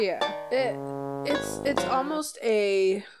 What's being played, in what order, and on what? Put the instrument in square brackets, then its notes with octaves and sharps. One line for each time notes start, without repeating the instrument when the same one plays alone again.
[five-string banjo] D#3 D5 A5
[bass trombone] C#3
[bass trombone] G#1 [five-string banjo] B4 C#5
[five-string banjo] F3 F#3 F4